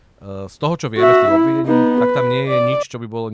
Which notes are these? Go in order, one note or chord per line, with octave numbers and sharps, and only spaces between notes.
F#4 E5
E4
B3 D#4
B4
D5